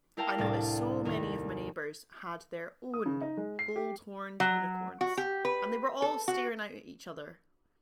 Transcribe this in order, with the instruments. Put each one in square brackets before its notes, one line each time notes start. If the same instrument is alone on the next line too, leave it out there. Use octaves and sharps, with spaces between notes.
[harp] E4 A#4 F5 G5 A5 A#5
C2 A2 C4 D4 A6
D#2 A#4
[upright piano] D#6
C#3
D#4
G#3
C7
G4
[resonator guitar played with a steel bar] F#3
F#4
G4
B4
A4
F#4